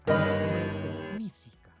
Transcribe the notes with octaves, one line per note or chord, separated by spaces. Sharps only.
G1 D#2 A#4 B4 D#5